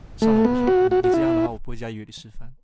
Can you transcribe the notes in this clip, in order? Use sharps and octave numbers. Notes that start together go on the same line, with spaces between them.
A3
B3
F#4
F#4
F#4
E4